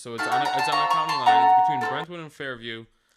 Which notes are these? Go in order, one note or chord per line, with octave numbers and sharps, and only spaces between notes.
A3 D#4 F#4 A4 F5 A5
F#5 A#5
F#5 A#5
A5 C6
C4 F4 A4 A#5 C#6
A#5 C#6
A5 C6
C#4 A4 F#5 A#5
C4 F4 A4